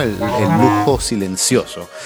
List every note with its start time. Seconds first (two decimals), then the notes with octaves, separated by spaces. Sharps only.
0.21 A#2
0.29 B2
0.38 A2
0.47 E3
0.56 G#2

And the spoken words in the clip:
El, el lujo silencioso.